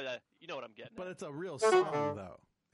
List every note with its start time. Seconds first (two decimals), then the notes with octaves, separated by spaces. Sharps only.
1.62 A3
1.72 F#4
1.82 D#3
1.92 D3